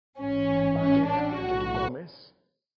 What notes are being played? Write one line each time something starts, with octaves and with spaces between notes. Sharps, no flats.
A1 G#2 E3 C#4
C#4
D4
B1 A2 E3 F#4